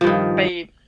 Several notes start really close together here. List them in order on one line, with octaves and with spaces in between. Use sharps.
F3 G2 D#3